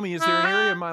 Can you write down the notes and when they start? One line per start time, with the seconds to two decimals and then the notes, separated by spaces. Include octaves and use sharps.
0.20 E4
0.45 G4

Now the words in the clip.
me, is there an area of my